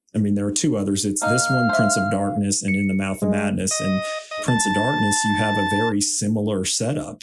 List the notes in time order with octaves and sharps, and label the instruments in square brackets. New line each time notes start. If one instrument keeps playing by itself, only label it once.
[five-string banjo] A#3 D#4 [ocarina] F5 [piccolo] F6
[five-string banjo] C5 E5
[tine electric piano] C#7
G#3
[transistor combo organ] D#5
D#5
A5